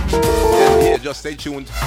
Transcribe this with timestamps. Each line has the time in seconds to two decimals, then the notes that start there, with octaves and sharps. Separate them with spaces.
0.13 E4 A#4
0.28 A3 A#4
0.43 A3 A4
0.51 F4
0.58 A3 G4
0.74 A3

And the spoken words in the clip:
Then yeah, just stay tuned.